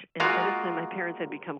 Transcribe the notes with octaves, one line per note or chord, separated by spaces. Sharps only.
G#3 A#3 F4 F#4 F5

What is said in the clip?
and by this time my parents had become